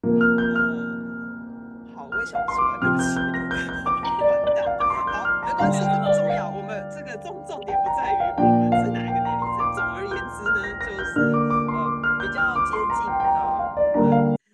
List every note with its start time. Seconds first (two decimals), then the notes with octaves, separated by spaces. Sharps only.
0.03 C3 F3 A#3
0.21 F6
0.38 G6
0.56 F6
2.12 F6
2.35 F5
2.48 C6
2.58 D6
2.81 C3 F3 C4 F6
2.99 G6
3.17 G6
3.34 A#6
3.51 G6
3.69 G6
3.86 D6
4.03 A#5
4.21 D5
4.44 D5
4.67 F5
4.80 D6
4.90 C6
5.07 G6
5.25 F6
5.43 A#5
5.59 D3 G3 D4 F5
5.82 G5
6.06 D5
6.29 F5
7.68 G5
7.86 A#5
8.03 G5
8.20 F5
8.38 A#2 F3 D4 G5
8.72 F5
9.08 G5
9.25 A#5
9.42 C6
9.60 D6
9.77 F6
10.11 G6
10.46 F6
10.64 A#6
10.81 A#6
10.99 G6
11.16 D3 A#3 D4 F6
11.34 D6
11.50 D6
11.68 C6
11.85 D6
12.03 F6
12.20 G6
12.38 F6
12.56 D6
12.73 C6
12.90 A#5
13.08 G5
13.20 G5
13.25 A#5
13.43 G5
13.59 F5
13.77 D5
13.94 D3 G3 A#3 D4 A#5
14.12 F5